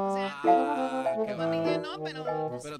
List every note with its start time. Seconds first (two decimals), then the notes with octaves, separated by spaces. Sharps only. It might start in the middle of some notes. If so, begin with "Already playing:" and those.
Already playing: G3
0.44 F#3 E4 A4 D5 F5 A5
0.55 C4
0.65 D4
0.75 C4
0.90 C4
1.05 C5 E5 G#5
1.15 A3
1.25 G#3
1.35 E3
1.65 D#4 F#4 A#4 D5
1.96 D#3
2.11 D#3
2.25 D#3 B4 D#5 G#5
2.46 B2